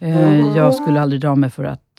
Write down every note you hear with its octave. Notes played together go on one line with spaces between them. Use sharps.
F3
G3
A#3
G#3
C4
D4